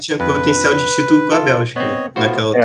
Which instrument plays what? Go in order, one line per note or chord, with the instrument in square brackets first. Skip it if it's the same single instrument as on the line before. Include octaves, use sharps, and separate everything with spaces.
[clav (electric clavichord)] F2 [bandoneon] B4
[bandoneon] F4 [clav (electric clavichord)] A4
[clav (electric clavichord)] B3 C4 [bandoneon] C#5 D#5
[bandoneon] A2 B3 F4 [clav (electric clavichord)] F#4 C5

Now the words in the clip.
tinha potencial de título com a Bélgica, né? naquela é.